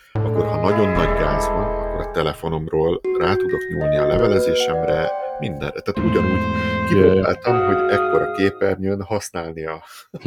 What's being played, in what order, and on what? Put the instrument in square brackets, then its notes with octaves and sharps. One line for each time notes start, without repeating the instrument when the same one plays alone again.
[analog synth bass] A2 [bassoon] D3
[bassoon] G#3
[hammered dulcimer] E4 G#4
[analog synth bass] E1 [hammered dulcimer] E3 G3 A4
[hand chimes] F#4
G6
A#6
D#5
F#4
B4
A#3
F#5
D5
C5
G5
[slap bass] E2 G#2 A3 [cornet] C5
[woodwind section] G#2 F5 D#6 [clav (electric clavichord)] F#4